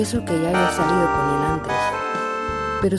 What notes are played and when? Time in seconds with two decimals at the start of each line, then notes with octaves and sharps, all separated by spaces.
0.27 D4
0.53 A4 A#4 D5 D#5 F#5 G5
0.78 G4 A#4
1.68 B4 D#5 F#5 G#5 D#6
1.92 A4 C5